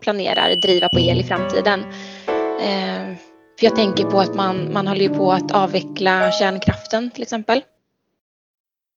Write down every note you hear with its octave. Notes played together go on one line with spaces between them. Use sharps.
F#7
F2 B2 F3
G3 C#5
E4 F#4 A4 C5 D5
A3 A#3 E4 G4 B4 C#5
A#2 F3 D#4 E4 G#4 D5
D#3 F#4
D3 G3 D4 D#4
F4
D#5 G#5 E6